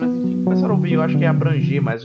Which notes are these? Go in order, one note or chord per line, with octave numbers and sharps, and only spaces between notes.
B3
F#3
F#3
D3
B3
D3
C3
F3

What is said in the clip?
mas enfim. Começaram a ouvir, eu acho que é abranger mais